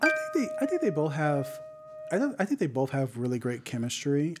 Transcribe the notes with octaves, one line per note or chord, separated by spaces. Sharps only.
D#5 G6 D7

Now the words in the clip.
I think they I think they both have I, th- I think they both have really great chemistry.